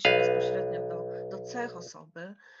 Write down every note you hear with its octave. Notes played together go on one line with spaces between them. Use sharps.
B1 B4 F5